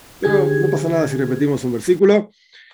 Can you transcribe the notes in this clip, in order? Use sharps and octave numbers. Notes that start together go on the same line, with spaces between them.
D3 G4 G#4 G#6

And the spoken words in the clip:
pero no pasa nada si repetimos un versículo.